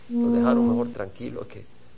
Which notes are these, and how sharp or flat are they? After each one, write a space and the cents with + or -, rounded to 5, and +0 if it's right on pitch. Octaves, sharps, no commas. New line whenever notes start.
A#3 +30